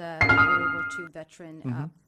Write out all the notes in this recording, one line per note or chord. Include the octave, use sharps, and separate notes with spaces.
C7
F6
D#6